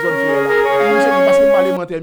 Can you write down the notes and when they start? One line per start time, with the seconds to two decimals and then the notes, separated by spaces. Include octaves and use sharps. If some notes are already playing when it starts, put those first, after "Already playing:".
Already playing: A#4
0.09 C#4
0.28 G#4
0.48 G#4 A#4
0.65 G#4 C#5
0.79 F5
0.89 C#4 G#5
1.10 C#4 C#5
1.30 C#4
1.50 C#4